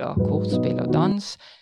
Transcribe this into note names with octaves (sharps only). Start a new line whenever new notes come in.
G#2 F#3 D#4 B4
B2 F#3 D#4 B4 D#5
D#3 B3 D#4 F#4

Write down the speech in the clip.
og kortspill og dans.